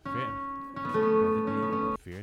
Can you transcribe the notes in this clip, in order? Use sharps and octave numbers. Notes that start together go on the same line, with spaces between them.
C#4
C#4
B3
A3
B3
C#4
B3
C#4